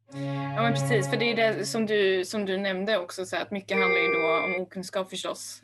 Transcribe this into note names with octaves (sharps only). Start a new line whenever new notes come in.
C#3 C#4
G4 A#4 C7 D7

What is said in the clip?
Ja men precis, för det är det som du, som du nämnde också, så att mycket handlar ju då om okunskap förstås.